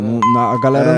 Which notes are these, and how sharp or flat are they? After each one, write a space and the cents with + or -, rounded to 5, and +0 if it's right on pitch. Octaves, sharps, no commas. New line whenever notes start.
C6 -40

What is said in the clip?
Não- na- a galera É.